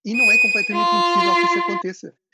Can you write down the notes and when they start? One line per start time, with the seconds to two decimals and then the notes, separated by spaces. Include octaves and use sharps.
0.15 D#7
0.73 F4